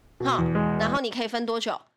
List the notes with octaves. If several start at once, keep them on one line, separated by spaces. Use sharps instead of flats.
B2
E2
G#3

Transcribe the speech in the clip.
哈，然后你可以分多久？